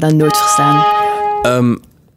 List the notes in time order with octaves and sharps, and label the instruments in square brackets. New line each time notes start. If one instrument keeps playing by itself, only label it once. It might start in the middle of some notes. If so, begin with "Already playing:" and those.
[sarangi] G#4 [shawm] D#5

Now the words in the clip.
dat nooit verstaan. Ehm,